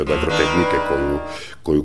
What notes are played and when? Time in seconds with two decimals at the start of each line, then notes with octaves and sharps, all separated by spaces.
0.07 D#2 F3 F#3
0.29 D#3 A#3 D4 B4